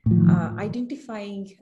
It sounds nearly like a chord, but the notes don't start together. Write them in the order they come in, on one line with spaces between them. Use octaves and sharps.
A2 F3 D#3